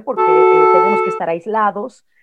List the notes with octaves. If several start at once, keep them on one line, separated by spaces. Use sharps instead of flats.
F#4 A4